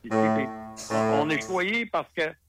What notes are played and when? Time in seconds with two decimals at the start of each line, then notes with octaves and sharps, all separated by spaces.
0.11 A2
0.91 A2